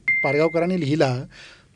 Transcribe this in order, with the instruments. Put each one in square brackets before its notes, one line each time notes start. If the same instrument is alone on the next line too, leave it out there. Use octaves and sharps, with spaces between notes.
[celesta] C7